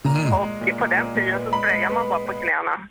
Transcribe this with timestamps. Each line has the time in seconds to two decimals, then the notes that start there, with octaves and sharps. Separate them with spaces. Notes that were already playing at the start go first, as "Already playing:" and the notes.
0.06 A#2 A#5
0.25 G#3
0.43 G#3
0.61 A#2
0.80 A#2
0.97 A#2
1.15 A#2
1.34 B3
1.52 G#3 B5
1.70 G#3
1.89 B3
2.08 B3
2.26 B3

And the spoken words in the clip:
Och på den tiden så sprayade man bara på knäna.